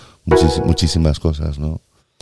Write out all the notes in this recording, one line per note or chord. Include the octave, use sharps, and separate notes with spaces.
E4 F#4 A#4 B4 F#5 G#5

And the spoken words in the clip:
muchísimas cosas, ¿no?